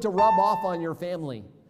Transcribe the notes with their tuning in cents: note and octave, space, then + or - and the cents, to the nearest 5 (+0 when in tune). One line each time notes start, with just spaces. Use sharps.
A5 +15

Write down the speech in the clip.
to rub off on your family.